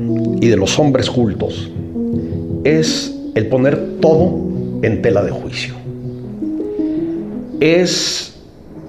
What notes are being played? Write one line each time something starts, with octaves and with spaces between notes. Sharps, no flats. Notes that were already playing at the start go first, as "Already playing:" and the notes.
Already playing: A#2
E4
F#3
B3
B2
B2
E2
E2
E2
E2
E2
A#3
E2
E2
E2
A#3
C#4
C#4
C#4
E3
G#3
F#4
F#3
E2
F#3
B2
B3
F#3
B2
B2
B2
B2
B2
B2
G#3
D#4
G#4
D#4
E3
G#3
B3
D#3
D#3
D#3